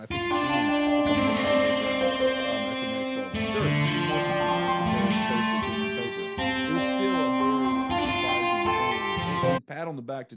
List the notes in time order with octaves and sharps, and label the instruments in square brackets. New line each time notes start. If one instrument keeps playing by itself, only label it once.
[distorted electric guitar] F4
[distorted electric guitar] D4 [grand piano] G5 C6
[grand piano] F5 A5
D5 G5
D5
[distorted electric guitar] D4 [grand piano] D5
[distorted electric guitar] C4
A3
C4
[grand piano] D5
D5
C5 F5
C5
D5
[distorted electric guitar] A3
D3
F3
[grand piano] D5 G5
D5 G5
A5
G5 C6
G5 C6
[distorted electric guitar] A3
G3
A3
G4
[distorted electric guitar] C4 [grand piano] F5 A5
[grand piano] D5 G5
D5 G5
G5 C6
G5 C6
C6
[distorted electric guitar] F4 [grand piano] F5 A5
[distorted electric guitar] D4
F4
[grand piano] G5 C6
[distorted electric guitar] A4 [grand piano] G5 C6
[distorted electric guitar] G4
F3
[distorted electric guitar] C3 [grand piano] C5 F5